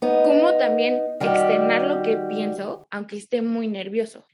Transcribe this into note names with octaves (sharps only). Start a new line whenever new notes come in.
B3 D#4
D#3 G3 F#4 G4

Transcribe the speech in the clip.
cómo también externar lo que pienso, aunque esté muy nervioso.